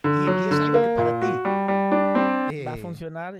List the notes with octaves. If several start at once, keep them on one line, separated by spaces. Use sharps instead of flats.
D3
F#3
D3
A#3
A#2
F#4
G3
G3
D4
C4